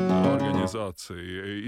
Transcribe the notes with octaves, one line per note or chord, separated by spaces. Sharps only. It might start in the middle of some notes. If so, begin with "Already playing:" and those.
Already playing: F#3
F#2
C#3
C#3
F#2